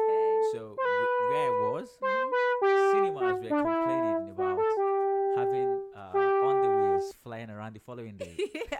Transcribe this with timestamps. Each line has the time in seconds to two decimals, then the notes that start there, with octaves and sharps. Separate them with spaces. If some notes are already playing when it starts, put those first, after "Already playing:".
Already playing: A4
0.78 C5
0.85 B4
2.02 C5
2.32 B4
2.62 G4
3.20 F#4
3.50 D4
3.65 E4
4.38 F#4
4.57 A4
4.77 G4
6.14 G4